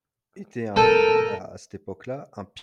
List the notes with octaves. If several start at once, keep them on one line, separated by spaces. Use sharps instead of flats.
A4 A#4 A5 G6 D#7